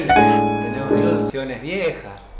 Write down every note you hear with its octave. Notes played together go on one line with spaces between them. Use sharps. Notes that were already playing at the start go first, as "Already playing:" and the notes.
F#5
A2 G#3 D4 G#5
A2 G#3 D4